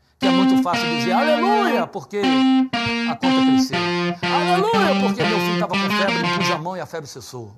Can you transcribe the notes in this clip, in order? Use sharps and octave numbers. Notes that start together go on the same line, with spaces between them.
C4
A#3
C4
A#3
C4
F3
F3
G3
D#3
F3
G3
G#3
A#3
F3
F3